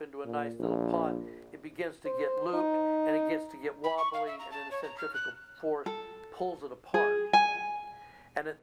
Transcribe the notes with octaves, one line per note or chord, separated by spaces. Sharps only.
A#2
A#1
C5
D#4
B5
C#6
F5
E5
A#5
A5
C#5
A#5
F6
F#6
A4
G#4
G#5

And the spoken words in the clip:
into a nice little pot, it begins to get looped and it gets to get wobbly, and then the centrifugal force pulls it apart. And at